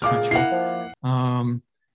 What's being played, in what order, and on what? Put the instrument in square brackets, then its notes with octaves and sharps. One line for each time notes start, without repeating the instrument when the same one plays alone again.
[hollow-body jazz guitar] C#2 A#2 [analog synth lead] G#4 [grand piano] F5 D6 F6
[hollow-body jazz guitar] A#3 E4 [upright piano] F#5 C7
[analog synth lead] F3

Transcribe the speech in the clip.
country. Um,